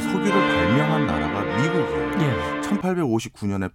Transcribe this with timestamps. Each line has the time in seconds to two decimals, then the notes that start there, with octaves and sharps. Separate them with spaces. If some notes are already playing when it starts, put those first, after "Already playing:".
Already playing: D#3 A#3 D4
0.27 D3 F3 A3 D4 C5
1.08 D3 F3 A#3 D4
1.47 A#4
1.89 D3 F3 A3 D4
2.29 C5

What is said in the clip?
석유를 발명한 나라가 미국이에요. 예. 1859년에